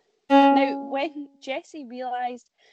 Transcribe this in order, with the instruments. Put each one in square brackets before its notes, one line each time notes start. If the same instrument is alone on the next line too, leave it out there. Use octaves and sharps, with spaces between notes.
[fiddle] C#4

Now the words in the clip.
Now, when Jessie realised